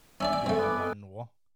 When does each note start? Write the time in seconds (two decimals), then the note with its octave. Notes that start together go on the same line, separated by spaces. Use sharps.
0.21 C#4 D4 D5 E5 G#5
0.33 G5
0.46 A3 C4
0.59 B3 D6
0.76 D#5